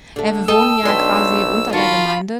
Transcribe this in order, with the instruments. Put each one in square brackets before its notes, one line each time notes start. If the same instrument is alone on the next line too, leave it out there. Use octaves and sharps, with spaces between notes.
[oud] D3 A3
[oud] A4 [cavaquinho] D#5 G5 [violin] E6
[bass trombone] B1 [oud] D4 [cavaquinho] B4 G5 C6
[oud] D#3 [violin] F4 B5 [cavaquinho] F#4 A5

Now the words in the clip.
Ja, wir wohnen ja quasi unter der Gemeinde.